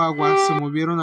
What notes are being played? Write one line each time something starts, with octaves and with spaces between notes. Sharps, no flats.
G4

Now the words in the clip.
agua, se movieron